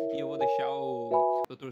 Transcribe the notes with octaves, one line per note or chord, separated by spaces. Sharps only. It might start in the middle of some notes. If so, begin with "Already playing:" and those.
Already playing: E4 A#4 C#5 E5
A#4 C#5 G#5
F#4 B4 E5 G#5 B5